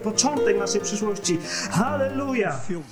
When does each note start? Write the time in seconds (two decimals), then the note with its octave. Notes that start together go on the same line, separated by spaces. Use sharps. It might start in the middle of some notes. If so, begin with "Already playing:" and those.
Already playing: A#2
0.14 F3
0.37 F2 A#4
0.57 F3
0.80 F3
1.01 F3
1.23 F3
1.44 F2
1.66 G2
1.87 G2
2.09 G3